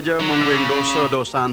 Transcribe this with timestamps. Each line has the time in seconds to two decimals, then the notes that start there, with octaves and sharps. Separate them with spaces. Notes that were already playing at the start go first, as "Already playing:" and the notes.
0.20 F#3
0.31 D3
0.41 D3
0.52 C#3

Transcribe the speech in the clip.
ja mungguing dosa-dosan